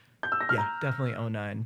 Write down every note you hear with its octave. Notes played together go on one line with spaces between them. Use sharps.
G6
E6
A#6
F6
A#5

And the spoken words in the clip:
yeah, definitely 09.